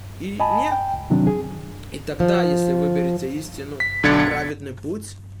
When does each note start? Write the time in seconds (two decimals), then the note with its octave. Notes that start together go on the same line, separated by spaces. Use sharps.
0.40 D#5 G#5 A5 B5
0.72 G5
0.94 C#2
1.10 C3 D#3 F#3 C4 D4
1.27 G#4
2.20 F3
3.80 B6
4.03 B1 D3 D4 G#6 A6 C#7
4.20 C#7